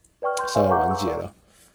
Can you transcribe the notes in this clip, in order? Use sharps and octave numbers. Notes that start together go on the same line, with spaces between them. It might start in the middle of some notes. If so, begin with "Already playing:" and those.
B4 D5 G5 C#6 F6
C6 G6
G#4 B4 C#5 E5 F5 G#5
F#5 A#5 C#6 D6 G6
G#4 E6
A#4 D5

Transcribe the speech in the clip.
稍微完结了，